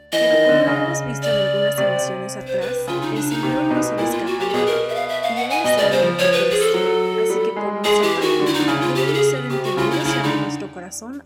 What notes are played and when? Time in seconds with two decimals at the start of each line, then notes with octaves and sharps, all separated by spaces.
0.12 E3 D#5
0.31 D#3
0.49 D3
0.67 C#3
1.23 D5
1.78 C3
2.47 C5
2.61 B4
2.87 C#3 F4
3.02 D#4
3.15 D4
3.30 D#4
3.43 C3
3.70 B2
3.98 A#2 E4
4.12 F4
4.26 F#4
4.40 G4
4.49 A4
4.53 B2 G#4
4.67 A#4
4.89 E5
4.95 F5
5.09 E5
5.23 F5
5.36 F#5
5.50 G#5
5.64 B2 D#5
5.78 D5
5.82 C#3
5.91 C5
6.01 F3
6.19 F3 C#5
6.33 B4
6.51 G#4
6.60 A4
6.74 F#3
7.30 G3
7.56 G#3
7.84 G#3 G#4
8.03 E3 G4
8.21 D#3 F#4
8.39 D3
8.47 E4
8.54 D#4
8.59 D3
8.68 C#3 E4
8.81 F4
8.95 G4
9.07 A4
9.14 G#4
9.50 C3 G4
9.64 F#4
9.77 C#3 F4
9.91 E4
10.00 D#4
10.05 C#3 E4
10.24 D3 D#4